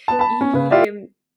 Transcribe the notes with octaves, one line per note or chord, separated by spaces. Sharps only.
B3 A5
A5 B5
C#4
C#3 B4
E4 F4 G4 D5 E5